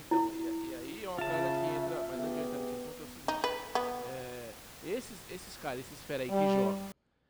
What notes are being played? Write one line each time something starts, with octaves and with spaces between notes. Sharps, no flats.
E4
C#3 F4 E5 A5
D2 B3 G4 G#4
D#4
B4
B3
G3